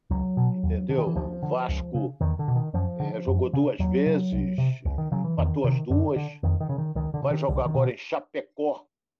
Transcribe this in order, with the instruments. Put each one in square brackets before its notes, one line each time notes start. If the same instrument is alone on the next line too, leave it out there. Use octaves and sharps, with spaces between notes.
[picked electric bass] C#2 F#3
B2
D#2
D3
D#3
E3
D2 F3
D3
C#2
C#3
E2 D#3
D3
B2
D#3
F#2 F3
D3
F#2
C#3
D#2 F#3
C#3
C2
C3
C#2
D#3
C#3 F#3
E3
E2 D#3
C3 D#3
F#2 D3
D3
F2 D#3
D#3
C#3
D#3
C#2 D#3
D3
C#3
D#3
C2 D3
D#3
B2